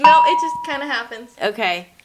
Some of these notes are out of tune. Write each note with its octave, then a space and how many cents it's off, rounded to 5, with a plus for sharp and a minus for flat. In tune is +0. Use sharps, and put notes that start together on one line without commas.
B5 -40